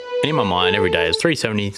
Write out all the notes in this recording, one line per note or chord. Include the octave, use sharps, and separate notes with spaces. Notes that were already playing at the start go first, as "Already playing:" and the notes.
Already playing: B4
A4